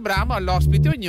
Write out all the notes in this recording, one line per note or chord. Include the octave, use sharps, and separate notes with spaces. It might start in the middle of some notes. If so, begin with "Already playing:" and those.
C#2
D2